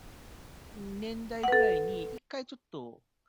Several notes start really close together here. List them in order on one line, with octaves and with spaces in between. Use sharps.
F#5 B4 A4